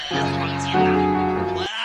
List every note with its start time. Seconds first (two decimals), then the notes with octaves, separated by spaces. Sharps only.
0.11 F#2 C#3 F3
0.73 F2 D3 F#3 F#4
0.94 G#4
1.15 F#4
1.36 F#2 F3